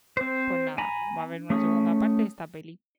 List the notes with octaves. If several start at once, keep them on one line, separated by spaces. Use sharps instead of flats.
C4 C5
G#5 A#5 B5
A3 C#4 G#4